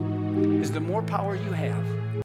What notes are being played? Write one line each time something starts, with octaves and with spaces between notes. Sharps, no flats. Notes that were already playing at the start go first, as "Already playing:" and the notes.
Already playing: G#2 E3 D#4 F#4
G4
A2 E3
G#4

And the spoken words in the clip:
is the more power you have,